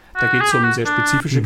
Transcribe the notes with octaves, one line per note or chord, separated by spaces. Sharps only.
F#4
G#4
G4
F#4
D4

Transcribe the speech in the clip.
da geht es um sehr spezifische mhm.